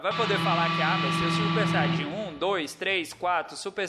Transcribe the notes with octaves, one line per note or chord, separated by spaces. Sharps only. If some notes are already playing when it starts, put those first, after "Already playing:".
E3 F#3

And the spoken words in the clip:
Vai poder falar que, ah, mas tem o Super Saiyajin 1, 2, 3, 4, Super